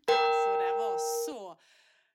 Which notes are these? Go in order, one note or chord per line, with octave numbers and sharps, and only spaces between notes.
A#4 G5